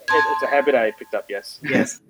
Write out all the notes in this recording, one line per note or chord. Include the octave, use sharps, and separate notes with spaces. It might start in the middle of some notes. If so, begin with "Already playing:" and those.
A5 C6 G#6